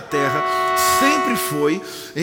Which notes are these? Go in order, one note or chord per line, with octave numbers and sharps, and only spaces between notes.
F#4 E5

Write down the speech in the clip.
terra sempre foi em